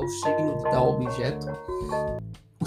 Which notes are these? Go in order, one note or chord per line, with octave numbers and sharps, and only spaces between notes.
F4
A#4 D#5 A5 C6
F4
A#4 D#5 A5 C6
A#4
C#5 F#5 A#5 C#6
A#4
C#5 F#5 A#5 C#6
F#4
A4 D#5 A5 C#6